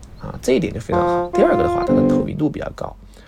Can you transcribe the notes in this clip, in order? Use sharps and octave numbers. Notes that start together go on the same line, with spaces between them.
F3
F4
G1 C4